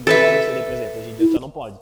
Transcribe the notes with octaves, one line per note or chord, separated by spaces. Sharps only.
A4 B4 E5
E4